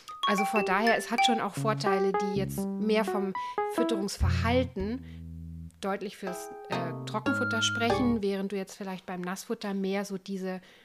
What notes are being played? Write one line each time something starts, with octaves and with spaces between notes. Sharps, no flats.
D#6
C#6
G5
G4
A6
G5
C#3
G4
G#4
C#2
G3
F#4
B5
G#4
E4
F2 B2
E2
E4 G#4 G5
C3 A3 A#3 D#4
G#2 C#5 F6
C2 G#2 G4 G#4 D5 C#6